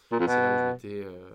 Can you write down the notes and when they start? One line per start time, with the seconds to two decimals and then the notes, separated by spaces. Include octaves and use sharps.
0.12 A#2
0.20 F2
0.27 B2